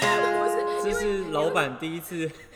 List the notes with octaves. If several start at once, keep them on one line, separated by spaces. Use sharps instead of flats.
G#3 F4